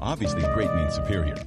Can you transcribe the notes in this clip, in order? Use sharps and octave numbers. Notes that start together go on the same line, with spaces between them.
C3 E3 G#3 D5
D#5
D5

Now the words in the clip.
obviously great means superior.